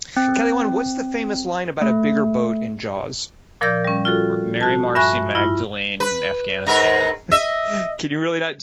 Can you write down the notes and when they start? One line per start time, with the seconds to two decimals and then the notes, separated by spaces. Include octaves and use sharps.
0.17 C4
1.82 A3
3.61 A#2 F3 A#4 D5 E6 G6
3.85 G3 C#4
4.05 F4 F#4 A4
4.61 F#4 A5
4.95 G2 E5 G#5 C#6 F#6
5.35 G2 E4 F4
6.00 B4
6.67 G#2 A#4 B4
7.31 D#5 E5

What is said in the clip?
For- Kelly Wand, what's the famous line about a bigger boat in Jaws? Mary Marcy Magdalene, Afghanistan. Can you really not?